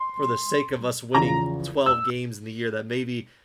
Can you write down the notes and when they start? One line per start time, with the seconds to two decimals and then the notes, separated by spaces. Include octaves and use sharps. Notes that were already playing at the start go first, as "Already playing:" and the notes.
Already playing: C6
1.15 E2 C#3 F3 A#5
1.86 E6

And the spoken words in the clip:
for the sake of us winning 12 games in the year that maybe